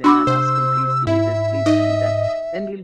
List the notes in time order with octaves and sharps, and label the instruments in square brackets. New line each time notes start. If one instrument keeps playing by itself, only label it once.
[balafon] D4 B5 D6 [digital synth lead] F#4 [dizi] E6
[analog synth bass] C3 [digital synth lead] C5
[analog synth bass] G#2 [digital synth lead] E4 [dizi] E5
[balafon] D#4 [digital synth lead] D#5